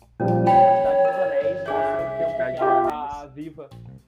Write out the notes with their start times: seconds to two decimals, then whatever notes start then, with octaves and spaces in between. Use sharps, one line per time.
0.20 A#2 F3 G3 C#4
0.47 C#5 G5 B5
1.05 A#4 D#5
1.66 D4 G#4 C#5 E5
2.61 F4 G4